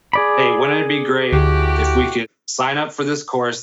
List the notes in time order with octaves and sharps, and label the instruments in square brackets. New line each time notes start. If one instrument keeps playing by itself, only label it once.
[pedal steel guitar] G#4 D5 B5
[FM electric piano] D2 [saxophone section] A2 F#4 G4